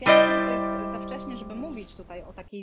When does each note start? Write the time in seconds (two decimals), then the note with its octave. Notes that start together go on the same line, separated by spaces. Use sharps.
0.06 G3 E4 C5 D5 D#5